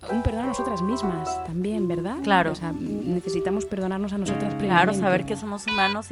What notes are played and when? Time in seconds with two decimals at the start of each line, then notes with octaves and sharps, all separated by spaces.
0.08 B4 E5 G5 G#5
0.44 C5 C#5 B5 C#6
0.58 G4
0.91 E5 B5
1.03 E4 F#4
1.26 E5 F#5
1.72 F4
2.16 C#4
2.46 F3
2.61 D4
2.85 G#3
3.04 F3
3.23 G4
4.26 C#3 G#3 D#4
5.68 B4